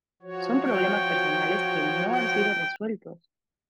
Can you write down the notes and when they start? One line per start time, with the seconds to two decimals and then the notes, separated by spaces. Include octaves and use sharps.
0.22 F3 F#4 C#5
0.70 G5
2.14 G5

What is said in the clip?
Son problemas personales que no han sido resueltos